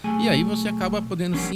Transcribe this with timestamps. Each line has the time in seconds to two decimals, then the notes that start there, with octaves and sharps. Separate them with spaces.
0.04 B1 A3 G#4 G#5
1.33 F3 G3 A#3 B3 C#4 D4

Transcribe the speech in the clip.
E aí você acaba podendo se